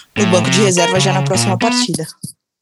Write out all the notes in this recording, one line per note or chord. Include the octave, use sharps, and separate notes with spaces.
A2
C3
A#4
C#3
A#2
B3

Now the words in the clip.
no banco de reserva já na próxima partida.